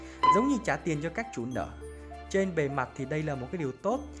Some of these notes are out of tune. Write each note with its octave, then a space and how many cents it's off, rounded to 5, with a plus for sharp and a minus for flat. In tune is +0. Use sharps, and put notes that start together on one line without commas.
B5 +45